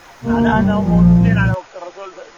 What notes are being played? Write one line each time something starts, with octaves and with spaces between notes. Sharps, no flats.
D2 C3 A#3
G1 G2 G3
A#1 A#2 F3
C2 A#2